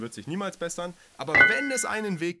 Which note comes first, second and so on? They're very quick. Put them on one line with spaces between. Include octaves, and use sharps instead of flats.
B6 C7 F#6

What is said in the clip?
wird sich niemals bessern. Aber wenn es einen Weg